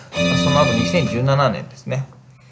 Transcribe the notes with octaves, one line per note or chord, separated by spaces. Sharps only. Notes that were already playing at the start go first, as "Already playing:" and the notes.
G1 F2 D5 D#6